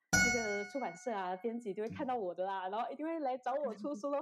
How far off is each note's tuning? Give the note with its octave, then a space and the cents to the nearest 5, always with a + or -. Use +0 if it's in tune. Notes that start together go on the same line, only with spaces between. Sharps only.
F#5 -20